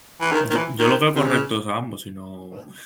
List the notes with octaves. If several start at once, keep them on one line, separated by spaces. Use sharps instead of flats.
E3
D#3
D#3
E3
D#3
C3
C#3